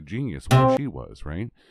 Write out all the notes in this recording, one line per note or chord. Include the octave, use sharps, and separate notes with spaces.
C3